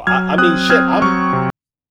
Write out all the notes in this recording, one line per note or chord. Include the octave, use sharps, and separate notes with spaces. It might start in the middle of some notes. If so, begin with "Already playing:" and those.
F#3 F6 G#6
C4 D#6 F#6
C4 F6 G#6
F#3 C#6 F6
C3